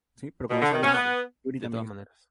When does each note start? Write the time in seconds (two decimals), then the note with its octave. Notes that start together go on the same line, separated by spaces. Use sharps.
0.50 B2
0.61 D3
0.72 D#3
0.83 C#4
0.94 B3